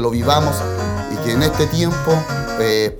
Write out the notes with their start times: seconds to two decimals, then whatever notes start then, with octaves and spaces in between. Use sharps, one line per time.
0.15 F2
0.22 F#2 D#3 F#3
0.41 F3 G#3
0.59 F#3 A#3
0.78 G#3 B3
0.97 C#3
1.16 D#3
1.35 F#2 C#3 F3
1.53 F#2 B3 D#4
1.72 A#2
1.87 D#3
1.91 C#3 C#4 F4
2.09 D#3 B3 D#4
2.29 C#3 A#3 C#4
2.47 A#3 C#4